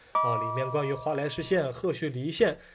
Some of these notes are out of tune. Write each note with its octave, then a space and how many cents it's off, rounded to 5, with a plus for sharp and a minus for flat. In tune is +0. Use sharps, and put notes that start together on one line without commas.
D#5 +20 B5 -40 D6 -20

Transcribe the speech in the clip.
啊，里面关于华莱士线、赫胥黎线